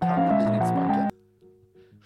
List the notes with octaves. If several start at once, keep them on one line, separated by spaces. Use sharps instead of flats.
F3 F#5
C#4 F5
G#3 E5
A#2
F3 F#5
C#4
G#3 G5